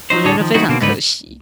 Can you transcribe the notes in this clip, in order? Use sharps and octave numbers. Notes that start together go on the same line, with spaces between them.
F#3 D#4 C5
D2 A2 D4 G#4 A4 C#5
D#3 F3
D#3 F#3 C4 D#4 E4 F#4
B2 A#3 C4
C#2 G#2 D3 B3 D#4 B4